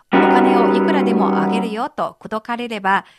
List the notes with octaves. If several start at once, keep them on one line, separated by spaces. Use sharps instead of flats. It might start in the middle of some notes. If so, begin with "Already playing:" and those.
G3 B3 C#4 D#4 F#4 G4